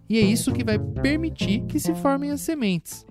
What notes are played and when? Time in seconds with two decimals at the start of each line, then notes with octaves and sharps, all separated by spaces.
0.22 A#2 E3 G#3
0.49 F#2 A#2 A#3
0.71 F#2 A2 C#3
0.96 C#2 C3
1.41 F1 A#2 F3 G#3
1.85 F3